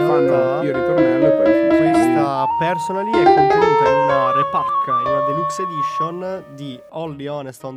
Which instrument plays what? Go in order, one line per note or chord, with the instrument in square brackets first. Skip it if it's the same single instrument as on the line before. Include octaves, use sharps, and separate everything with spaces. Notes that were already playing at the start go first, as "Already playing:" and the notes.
Already playing: [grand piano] F4
[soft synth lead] B4
C5
[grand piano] F4
E4
[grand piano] D#4 [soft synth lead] C#5
[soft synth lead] C#5
[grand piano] E4
[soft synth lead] D5
[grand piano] E4 [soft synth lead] D#5
[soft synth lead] F5
[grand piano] E4
[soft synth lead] G5
A5
A#5
[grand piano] F4
G4
G4
G#4
[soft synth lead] B5
[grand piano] A4 [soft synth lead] A#5
[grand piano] C5
[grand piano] C#5 [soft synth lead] C6
[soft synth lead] D6
C#6
C6
D6
C#6
D6
[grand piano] D5 [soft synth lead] C#6